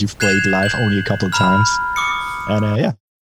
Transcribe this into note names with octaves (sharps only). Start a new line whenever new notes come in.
F#6 G#6 C7 E7 F7 G7
G6 F#7
A#5 B5 F6
D6 D#6 C#7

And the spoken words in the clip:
you've played live only a couple of times. And uh, yeah